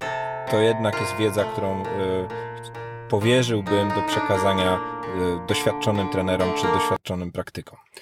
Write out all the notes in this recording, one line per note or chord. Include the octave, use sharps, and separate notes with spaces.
C3 A4
C3
A#2 F4
A3
A#2
A#2
A#2
F3
A2 D#4
D#4
A2 D4 D#4
A#3
A#2 A#3
A#2
D3
D3
D3 A3
A#3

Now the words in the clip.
To jednak jest wiedza, którą e, powierzyłbym do przekazania e, doświadczonym trenerom czy doświadczonym praktykom.